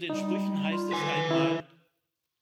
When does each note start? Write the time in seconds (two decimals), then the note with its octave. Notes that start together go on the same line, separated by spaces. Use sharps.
0.10 G3 D#4
0.71 F4
0.92 D3 B4 G#5
1.31 E4